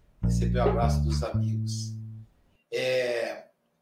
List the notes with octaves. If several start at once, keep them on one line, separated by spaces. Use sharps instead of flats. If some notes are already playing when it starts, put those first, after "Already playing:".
A#1
D2
A2